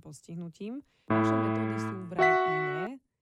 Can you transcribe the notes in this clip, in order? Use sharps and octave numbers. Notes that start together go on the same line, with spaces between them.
A2 E4
F#4 E5 F#5 B6